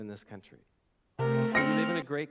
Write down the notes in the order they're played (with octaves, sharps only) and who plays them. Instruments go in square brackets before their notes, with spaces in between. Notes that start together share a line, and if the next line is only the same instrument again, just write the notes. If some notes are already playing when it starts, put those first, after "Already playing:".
[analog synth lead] C3 [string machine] A3 [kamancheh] A#4
[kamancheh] C4 [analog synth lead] F6 [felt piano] A#6 C#7